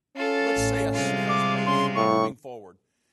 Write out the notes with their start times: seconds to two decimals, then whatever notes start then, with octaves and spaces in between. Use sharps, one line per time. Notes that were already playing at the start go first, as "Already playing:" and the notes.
0.16 C#4 F4 A4
0.57 A1
0.93 C3 G3 G#3 F4
1.29 D6
1.66 C#3 C6
1.95 A2 C#6